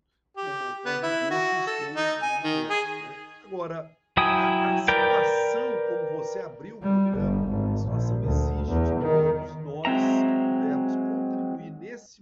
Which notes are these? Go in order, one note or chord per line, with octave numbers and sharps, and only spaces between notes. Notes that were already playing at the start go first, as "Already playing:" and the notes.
G4
B3
E4
F#4
A4
D#4
G#5
D#3
G#4
F#3 E4 G5 G#5 D#6
A#4 B4 D5 G5
G3
G1
G#1
A#1
D2
E2
D#3
F#3 G#3 C4 E5 A#5